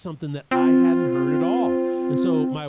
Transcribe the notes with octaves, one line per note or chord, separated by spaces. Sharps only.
C4 F4